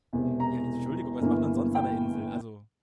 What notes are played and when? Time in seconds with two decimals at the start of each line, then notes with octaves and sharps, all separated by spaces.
0.13 E1 E2 C3
0.40 A#5
1.21 G1 G2 E3 A#3 C#4
1.75 G5